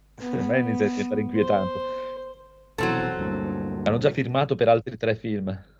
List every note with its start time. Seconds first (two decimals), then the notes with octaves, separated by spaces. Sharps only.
0.21 B3
1.36 C5
2.78 F1 B2 E3 F#3 C4 A4
3.19 D2 G2 A#2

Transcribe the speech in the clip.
Per me inizia a diventare inquietante. Hanno già firmato per altri tre film.